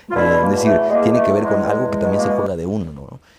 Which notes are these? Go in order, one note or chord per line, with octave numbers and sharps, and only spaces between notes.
F4
B2 D4 E4
G#3 A#3
E2
A3
E2 G#3 A#3
A3
E2
G#3
E2 G#3
G#3
B2
G#3 A#3